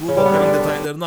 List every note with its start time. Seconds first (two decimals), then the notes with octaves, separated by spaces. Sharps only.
0.08 C#3
0.17 G3
0.26 B3
0.34 D3
0.43 D4